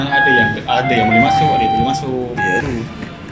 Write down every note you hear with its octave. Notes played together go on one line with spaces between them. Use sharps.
G#5
G5
F5
F#5
F5
G5
G#5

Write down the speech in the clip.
Ada yang ada yang boleh masuk, ada yang boleh masuk. Ya tu.